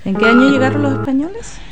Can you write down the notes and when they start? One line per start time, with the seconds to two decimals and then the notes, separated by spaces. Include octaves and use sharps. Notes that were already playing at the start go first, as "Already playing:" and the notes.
0.15 G#3
0.23 F6
0.30 E6
0.38 F6
0.56 A2